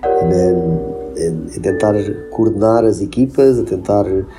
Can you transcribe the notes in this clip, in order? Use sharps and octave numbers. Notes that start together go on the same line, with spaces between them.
F4 G4 A#4 C#5 D5 F#5
D4 A4 A6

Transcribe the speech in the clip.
e na, tentar coordenar as equipas, a tentar